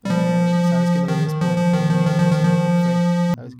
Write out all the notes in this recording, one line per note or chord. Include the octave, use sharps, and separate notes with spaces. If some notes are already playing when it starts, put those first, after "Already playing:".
G3
F3
D#3
F3
F3
D#3
F3
D#3
F3
D#3
F3